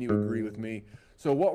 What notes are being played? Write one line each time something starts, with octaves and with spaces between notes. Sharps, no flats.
G#2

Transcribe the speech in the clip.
you agree with me. So, what